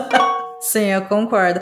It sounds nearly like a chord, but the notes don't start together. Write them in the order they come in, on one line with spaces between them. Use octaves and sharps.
A#4 F#5 C#6